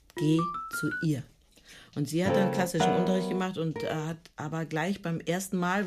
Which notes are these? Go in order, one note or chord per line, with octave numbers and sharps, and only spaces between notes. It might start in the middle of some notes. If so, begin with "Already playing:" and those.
F4
D6
E6
F6
F#6
C#3 F3 A#3 C4 A4
F#3 G3 B3 A#4 E5 F#5
A#4